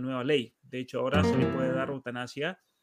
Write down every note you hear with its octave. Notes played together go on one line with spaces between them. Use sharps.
F#2
A#3
C3
E3